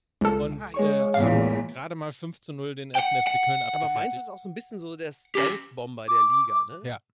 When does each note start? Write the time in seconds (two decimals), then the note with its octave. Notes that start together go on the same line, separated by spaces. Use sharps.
0.21 C#2 A4
0.74 G#3 C#5 C#6
1.14 A1 E2 A#2 F5
2.95 F#5 G5
3.27 F#5
5.35 C#4 G4
6.08 D6